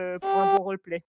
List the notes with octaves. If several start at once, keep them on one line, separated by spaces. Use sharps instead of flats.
G4